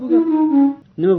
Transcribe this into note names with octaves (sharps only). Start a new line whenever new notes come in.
E4
E4
D#4
C#4